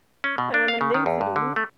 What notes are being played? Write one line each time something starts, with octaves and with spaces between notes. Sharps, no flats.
C#4
B2
D4
F5
C#3
D#3
E2
G2
D3
A3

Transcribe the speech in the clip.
mijn ding te doen.